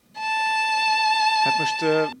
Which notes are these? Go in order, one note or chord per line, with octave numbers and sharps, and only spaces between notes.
A5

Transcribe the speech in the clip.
Hát most